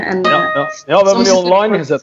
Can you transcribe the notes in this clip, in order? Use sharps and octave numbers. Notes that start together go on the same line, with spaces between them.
D#5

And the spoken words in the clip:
En, Ja, eh, ja. ja we hebben nu online gezet.